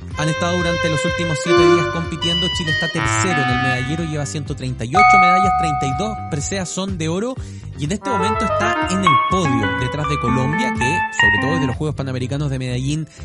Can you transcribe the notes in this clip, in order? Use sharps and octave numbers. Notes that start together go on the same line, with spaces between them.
C5
F4 D5 F#6
B5
D#5
A2
B3
F#5 D#6 C#7
G3
A4
E5
D#5
F4
D#4
C#6
C#4
B4
D6
A3
A4
A5
A#5
C4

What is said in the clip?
han estado durante los últimos siete días compitiendo. Chile está tercero en el medallero, lleva 138 medallas, 32 preseas son de oro y en este momento está en el podio detrás de Colombia, que sobre todo desde los Juegos Panamericanos de Medellín